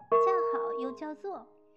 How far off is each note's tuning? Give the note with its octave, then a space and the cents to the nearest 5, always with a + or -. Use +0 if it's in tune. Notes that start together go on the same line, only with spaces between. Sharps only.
A#4 +0 E5 -10 C#6 +5